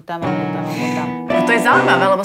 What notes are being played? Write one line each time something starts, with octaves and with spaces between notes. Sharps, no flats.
B1 D3 E3 F#3 D#4 A#4
B3
F3 F#3 B3 D4 E4 B4 D5 E5
C3 D#5 G5